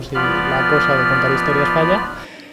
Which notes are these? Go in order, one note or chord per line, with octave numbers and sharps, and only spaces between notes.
F3 B3 F4 D5 B5 F6